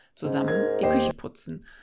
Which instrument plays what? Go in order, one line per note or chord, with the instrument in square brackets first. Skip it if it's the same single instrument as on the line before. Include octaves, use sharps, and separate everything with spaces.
[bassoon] G#2 [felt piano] C#3
[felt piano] A#4 G#6
[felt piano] D#2 C5 D#5 [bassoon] G4